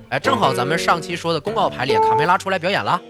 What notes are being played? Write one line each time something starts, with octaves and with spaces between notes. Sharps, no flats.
G#2 A#3 F4
F#3 A#3
D2
A4